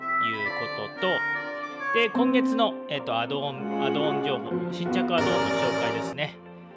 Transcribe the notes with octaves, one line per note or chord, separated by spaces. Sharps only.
E5
B5
D5
A#4
D5
D6
C#5
C4
G#3 C#4 F4 F#4 F#5
F3
B3 F4 F#4
A1 A#4 D5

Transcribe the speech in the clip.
いうこととで今月の、えーと、アドオンアドオン情報新着アドオンの紹介ですね。